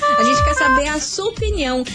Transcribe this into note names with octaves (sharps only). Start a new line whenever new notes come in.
D5
C5 C6